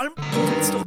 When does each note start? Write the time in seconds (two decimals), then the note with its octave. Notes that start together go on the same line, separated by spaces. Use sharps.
0.18 D3 A#5
0.32 D#3 G3 B3 D4 A#4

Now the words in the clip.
allem, du willst doch